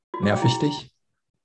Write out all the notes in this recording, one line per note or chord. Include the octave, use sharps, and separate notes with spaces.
F#4
G#4
G5
E4